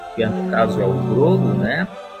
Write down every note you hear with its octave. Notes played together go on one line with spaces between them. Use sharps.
F#3
A3
C3
F#3
A#3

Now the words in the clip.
que no caso é o Grogu, né?